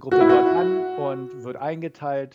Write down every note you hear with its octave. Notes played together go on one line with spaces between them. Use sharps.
F#4
E4
F#4